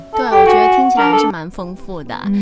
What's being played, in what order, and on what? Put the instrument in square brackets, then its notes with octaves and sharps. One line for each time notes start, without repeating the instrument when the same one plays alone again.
[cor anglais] A4
[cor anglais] G4 [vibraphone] A4 G5
[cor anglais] F#4 [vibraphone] G#5
[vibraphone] F#5
[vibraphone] D4 A5 [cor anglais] A#4
[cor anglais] A4